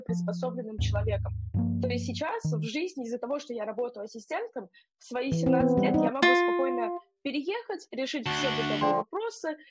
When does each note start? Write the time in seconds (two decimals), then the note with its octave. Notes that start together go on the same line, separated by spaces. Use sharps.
0.09 F3
0.79 D#2 G#2
1.54 G2 F3 A#3
2.45 D#3
5.32 E3
5.46 C4
5.60 B3
5.77 G3
5.94 D#4
6.22 F4
8.26 D2 D4 F#4 A5
8.81 D3 F3 D5 G5 C6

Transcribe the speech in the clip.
приспособленным человеком. То есть сейчас в жизни из-за того, что я работаю ассистентом, в свои 17 лет я могу спокойно переехать, решить все бытовые вопросы.